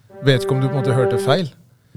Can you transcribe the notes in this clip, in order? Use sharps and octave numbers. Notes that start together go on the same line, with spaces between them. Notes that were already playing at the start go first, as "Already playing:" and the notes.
G3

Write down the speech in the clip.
vet ikke om du på en måte hørte feil.